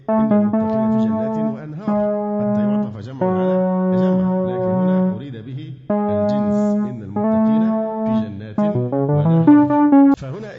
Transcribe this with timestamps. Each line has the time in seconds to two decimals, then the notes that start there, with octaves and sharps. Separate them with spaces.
0.08 A3
0.31 G#3
0.53 A3
1.88 G#3
3.21 F#3
5.90 G#3
7.16 G#3
7.24 A3
8.58 G#3
8.75 B2
8.92 C#3
9.09 D3
9.25 E3
9.47 D4
9.70 D4
9.92 C#4